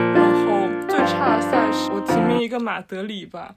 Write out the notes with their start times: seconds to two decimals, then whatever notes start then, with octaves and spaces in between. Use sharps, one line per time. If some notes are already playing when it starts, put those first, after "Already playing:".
Already playing: A#2 F3
0.15 D4 F4
0.89 G4
0.98 G2 F3 D4 F4
1.26 D4 F4
1.53 C4 D#4
2.08 F2 D3 F3